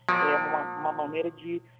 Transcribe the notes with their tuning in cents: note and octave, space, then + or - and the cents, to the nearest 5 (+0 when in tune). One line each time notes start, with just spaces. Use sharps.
F3 +45 A#3 +40